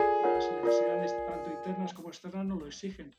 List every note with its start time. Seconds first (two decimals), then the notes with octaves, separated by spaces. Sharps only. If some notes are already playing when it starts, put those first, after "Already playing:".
Already playing: F4 G#4 A4 D5
0.23 F4 A#4 C#5 F#5
0.63 F4 A#4 D5